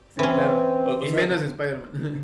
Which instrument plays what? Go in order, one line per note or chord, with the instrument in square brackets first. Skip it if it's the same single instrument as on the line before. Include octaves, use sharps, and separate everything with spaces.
[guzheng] E3 C#4 [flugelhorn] C4